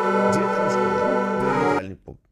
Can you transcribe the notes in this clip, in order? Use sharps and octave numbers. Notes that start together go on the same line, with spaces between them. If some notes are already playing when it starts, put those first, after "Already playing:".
Already playing: B2 G3 A4 B4
B2 G3 A4 B4
B2 G3
D3 F#3 G#4 A#4